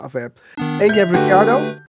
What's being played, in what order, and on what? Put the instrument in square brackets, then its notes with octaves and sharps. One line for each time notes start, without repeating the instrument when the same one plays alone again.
[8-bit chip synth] D#3 B3 D4
[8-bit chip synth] E5 [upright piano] G6 F7
[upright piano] D3 F#4 G4 [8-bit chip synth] A3 B4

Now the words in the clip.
afwerpt. En je hebt Ricciardo.